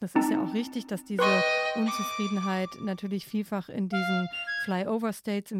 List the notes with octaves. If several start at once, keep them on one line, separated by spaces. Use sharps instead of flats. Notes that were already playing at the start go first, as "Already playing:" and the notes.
C4 D#4 A5
B4 D#5 G5 C6 C#6
D6
F5
F7
G#6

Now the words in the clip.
Das ist ja auch richtig, dass diese Unzufriedenheit natürlich vielfach in diesen Flyover States im